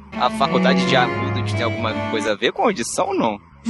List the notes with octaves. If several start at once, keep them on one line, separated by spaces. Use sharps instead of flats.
A3
E3 F#3
C#3 F4
G#2
G2 E4
A3 D4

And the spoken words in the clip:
A faculdade de Agudos tem alguma coisa a ver com audição ou não?